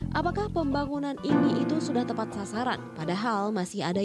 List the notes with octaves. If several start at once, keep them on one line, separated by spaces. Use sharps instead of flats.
F1
A#2 E3 F3 B3 D4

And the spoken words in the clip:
Apakah pembangunan ini itu sudah tepat sasaran? Padahal masih ada